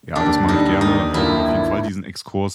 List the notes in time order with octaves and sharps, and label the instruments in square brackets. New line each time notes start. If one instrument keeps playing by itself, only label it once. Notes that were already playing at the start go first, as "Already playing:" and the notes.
[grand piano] D#2 [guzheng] D4
[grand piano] D3 G3 [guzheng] D#4
[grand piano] D#2 [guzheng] D#4
[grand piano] D3 F3 A#3 [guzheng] E4
[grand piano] G1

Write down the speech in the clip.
Ja, das mache ich gerne. Da brauchen wir auf jeden Fall diesen Exkurs.